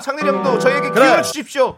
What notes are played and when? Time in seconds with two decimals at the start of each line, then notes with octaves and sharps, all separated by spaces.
0.21 G3 D6
0.33 F#3
0.45 E3 B4
0.59 E3
0.72 D6
0.97 E5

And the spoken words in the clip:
창렬이 형도 저희에게 그래. 기회를 주십시오.